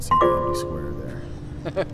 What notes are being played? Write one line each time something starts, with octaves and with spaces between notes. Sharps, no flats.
C6
F4 G#4 C5 D5 D6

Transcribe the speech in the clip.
see the empty square there.